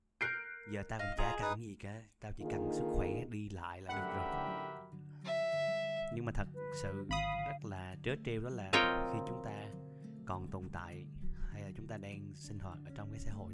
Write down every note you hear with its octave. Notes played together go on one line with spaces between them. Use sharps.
A#4 F#6 G6 C7 D7
D#5 F5
F4 G#4 A#5
D#4 B4 D#6
D3 D#3 A#3 D#4 F4 G#4
A1 D3 G4 A#4 E5 F#5 G5 B5
E5
B4
G#1 F5 B5 D#6
C4 F4 A#4 C#5 D#5 G5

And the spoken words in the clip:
giờ tao cũng chả cần gì cả, tao chỉ cần sức khỏe đi lại là được rồi. Nhưng mà thật sự rất là trớ trêu đó là khi chúng ta còn tồn tại hay là chúng ta đang sinh hoạt ở trong cái xã hội